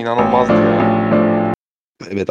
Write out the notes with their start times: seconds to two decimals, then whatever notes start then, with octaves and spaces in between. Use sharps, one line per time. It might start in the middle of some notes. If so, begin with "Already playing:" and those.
0.18 A1
0.49 A2 F3 D4
0.80 A1
1.11 A2 F3 D4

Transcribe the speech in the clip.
inanılmazdı ya. Evet